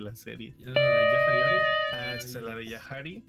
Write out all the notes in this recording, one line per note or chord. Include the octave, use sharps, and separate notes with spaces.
D5 D#5